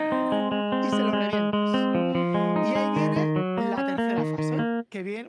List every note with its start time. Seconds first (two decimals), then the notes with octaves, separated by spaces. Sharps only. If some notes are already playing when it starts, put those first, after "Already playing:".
Already playing: D#4
0.12 C4
0.32 G#3
0.52 G#3
0.72 C4
0.93 G#3
1.13 G#3
1.33 G#3
1.53 G#3
1.74 C4
1.95 F3
2.15 F3
2.34 G#3
2.56 D#4
2.75 G#3
2.96 D#3
3.16 D#3
3.36 F#3
3.58 A#3
3.78 C#4
3.98 A#3
4.18 D#3
4.38 D#3
4.59 A#3